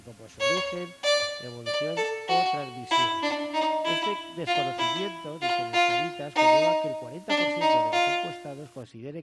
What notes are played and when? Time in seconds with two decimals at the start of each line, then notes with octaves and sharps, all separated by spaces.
0.40 C#5
1.03 D5
1.66 D5
1.97 A4
2.28 F#4
2.91 E4
3.22 D4
3.53 D#4
3.85 E4
4.47 F4
4.79 E4
5.41 F4
5.73 F4
6.35 D#4
7.29 D4
7.61 D#4
7.92 F4